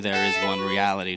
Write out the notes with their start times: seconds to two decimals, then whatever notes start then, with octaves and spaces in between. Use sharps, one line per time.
0.12 A4 F#5
0.34 E5
0.42 B4
0.57 F#4